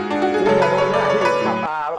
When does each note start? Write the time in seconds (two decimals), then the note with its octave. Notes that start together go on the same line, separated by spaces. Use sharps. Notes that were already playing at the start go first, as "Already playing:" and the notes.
Already playing: G#2 F4 F#4 G#4
0.11 D4
0.22 F#4
0.34 G#4
0.46 F#2 C#3 F#3 A4
0.62 B4
0.78 C#5
0.94 D5
1.05 D5
1.09 C#5
1.21 C#5
1.25 B4
1.40 A2 F#3